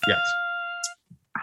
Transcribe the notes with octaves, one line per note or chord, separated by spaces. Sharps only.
F5